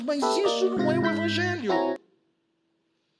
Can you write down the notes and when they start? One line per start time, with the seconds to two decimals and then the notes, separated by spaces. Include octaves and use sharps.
0.22 G4 A4 B4 E5
0.44 A#3 D5 D#5
0.77 G#2 C3 F4 A#6
1.03 G#2 E4 G6 B6
1.69 C4 E4 F#4 C#5 G#5 A#5